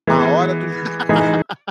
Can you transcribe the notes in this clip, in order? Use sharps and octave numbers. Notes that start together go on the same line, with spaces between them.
E3 G#3 B3
E3 G#3 D#4 G#4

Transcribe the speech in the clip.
A hora do jiu-jitsu.